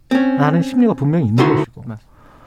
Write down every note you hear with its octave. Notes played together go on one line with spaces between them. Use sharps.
C4 C#4
D2 D3 D#3 E4 F#4 C6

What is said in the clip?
라는 심리가 분명히 있는 것이고.